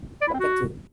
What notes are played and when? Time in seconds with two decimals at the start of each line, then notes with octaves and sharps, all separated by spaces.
0.22 D5
0.28 E4
0.34 C4
0.40 F#4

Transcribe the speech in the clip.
terkejut.